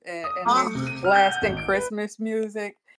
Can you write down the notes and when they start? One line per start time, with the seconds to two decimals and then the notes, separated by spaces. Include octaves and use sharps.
0.24 D#6
0.46 A3
0.57 C#7
0.75 C3
0.87 D#7
1.04 F6
1.16 G6
1.29 F#5
1.42 G#1
1.57 D7
1.74 B4